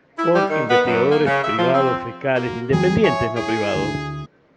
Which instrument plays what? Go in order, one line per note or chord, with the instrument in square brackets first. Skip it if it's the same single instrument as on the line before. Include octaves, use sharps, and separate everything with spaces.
[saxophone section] E4
G3
D#3
B3
F#2
A#3
C#3
E5
F3
C4
[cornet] A#3 [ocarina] F#4
[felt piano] F2 [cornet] G#4
[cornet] C#5 [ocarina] E5 [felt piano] G#5
[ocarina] E4 [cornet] G#4
[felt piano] D2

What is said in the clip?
con investigadores privados, fiscales, independientes, no privados,